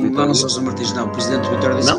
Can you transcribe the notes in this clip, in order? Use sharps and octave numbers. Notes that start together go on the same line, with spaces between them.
G2 C5
G#3
F3
G2
G2
G#3
F3 D#5
G2 C#5
C5
G2 C#5
G#3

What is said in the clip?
Vitória... Não, Sousa Martins, não. O Presidente de Vitória disse não.